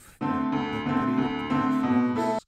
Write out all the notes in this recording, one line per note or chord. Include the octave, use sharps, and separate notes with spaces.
D3 A3 C4
D2
D3 A3 C4
D2
D3 A3 C4
B2
A3 E4 A4